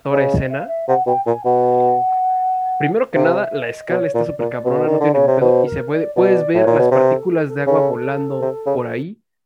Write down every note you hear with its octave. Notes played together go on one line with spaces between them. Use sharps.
C#3 D#5
E5
F5
E5
C3 F#5
B2 G5
A#2 G#5
B2 F#5
C3 F5
E5
D#5
B2 C#5
A#2 D5
A#2 D5
B2 D#5
D#3 D5
D3
C#3 C#5
C3
B2 C5
A#4
D5
B2 D5
A2 C#5
A#2
B2
C3 B4
A4
A4
A4
A#4
C#3 A4
C3
C#3